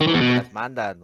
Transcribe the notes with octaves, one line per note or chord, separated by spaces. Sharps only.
D#3
E3
E2
B2